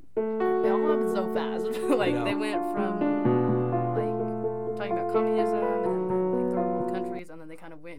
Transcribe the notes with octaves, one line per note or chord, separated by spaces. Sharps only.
A3
F#4
A3
A3
A3
A3
A3
F#4
D4
D4
F4
G#3
D4
B2
B2
F4
A3
A3
A3
A3
F4
A3
F4
B4
F#3
F#3
B3
F4
F#3